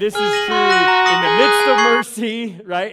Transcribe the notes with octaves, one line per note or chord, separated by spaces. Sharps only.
G#4 F6
A#6 D#7 F#7
F#4 C6
F#6 A#6 D#7 F#7
A#5
D#6 A#6 C#7 F#7
G#4 A#5
D#6 F#6
G#5
C#6 G#6 C7 F#7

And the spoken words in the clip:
This is true in the midst of mercy, right?